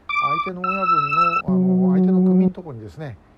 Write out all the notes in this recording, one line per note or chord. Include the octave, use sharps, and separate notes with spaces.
D6
E6
F#3